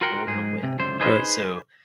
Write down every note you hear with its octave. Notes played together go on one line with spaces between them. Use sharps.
F4 F#4 A#4 F#5 G5 C6
G#2 G#4
C3
C#2 F#2 D3 C5
D#4 G#4 B4 C5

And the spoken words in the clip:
and we're going to win. Right? Right. So.